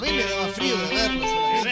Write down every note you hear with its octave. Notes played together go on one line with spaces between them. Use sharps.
G3
F#3
C4
A4